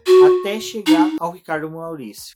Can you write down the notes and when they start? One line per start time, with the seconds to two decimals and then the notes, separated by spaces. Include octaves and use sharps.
0.07 F#4
0.86 D#4